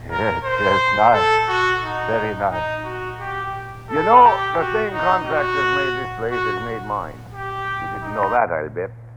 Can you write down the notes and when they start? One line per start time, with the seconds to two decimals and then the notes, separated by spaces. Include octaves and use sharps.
0.10 A#4
0.45 C5
1.14 A4
1.48 F#4
1.83 D#4
2.52 D#4
2.85 F#4
3.20 G4
3.89 A4
4.24 G4
4.58 F#4
4.93 D#4
5.26 F#4
6.31 F#4
7.34 G4
8.03 D#4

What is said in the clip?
Yes, yes, nice. Very nice. You know, the same contractors made this place as made mine. You didn't know that, I'll bet.